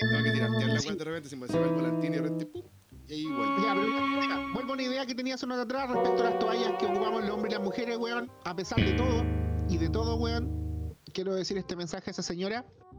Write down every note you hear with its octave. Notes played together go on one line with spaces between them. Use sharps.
A#2 A3 A6
E3 D#4
C#4 C#6
F#3 A#3 B3 F#4 G4
D#2 G#2